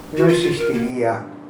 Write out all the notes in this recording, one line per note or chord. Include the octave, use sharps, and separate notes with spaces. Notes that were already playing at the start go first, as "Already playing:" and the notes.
F#4
F4
F4
A#4
A#3